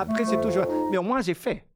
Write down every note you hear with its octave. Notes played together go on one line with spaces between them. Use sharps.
A3
F2
F2
D#4